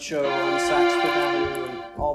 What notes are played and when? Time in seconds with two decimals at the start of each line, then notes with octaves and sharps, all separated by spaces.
0.23 F4 D5 G5